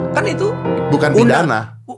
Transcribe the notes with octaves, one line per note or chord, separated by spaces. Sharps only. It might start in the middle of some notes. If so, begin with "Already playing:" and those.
Already playing: F2 C3 E3 C5
B4
F2 C3 E3 A#4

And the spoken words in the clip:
Kan itu Bukan pidana.